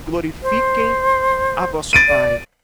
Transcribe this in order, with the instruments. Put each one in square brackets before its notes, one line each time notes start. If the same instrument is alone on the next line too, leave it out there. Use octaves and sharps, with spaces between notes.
[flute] C5
[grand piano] A6 D7 D#7
[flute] D5